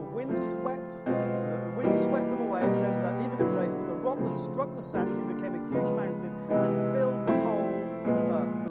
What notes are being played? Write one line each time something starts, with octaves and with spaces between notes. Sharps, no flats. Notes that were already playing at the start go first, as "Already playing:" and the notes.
Already playing: C#3 E3 G3 E4
F3 A3 C4 F4
B2 G#3 C4 F4
E3 G3 A#3 D#4 F#4
B2 G3 A#3
D3 F#3 B3 E4
C#3 F3 A3 C4
D3 G3 A#3 D4 F4
C#3 F3 G#3 B3
C3 E3 G#3 B3 D#4
F3 A3 C4 E4
A#2 F3 G#3 B3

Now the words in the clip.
wind swept, the, the wind swept them away, it says, without leaving a trace, but the rock that struck the statue became a huge mountain and filled the whole earth. The